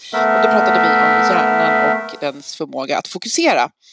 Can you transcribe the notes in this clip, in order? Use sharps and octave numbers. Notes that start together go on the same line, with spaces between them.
A3 B3 A#4 E5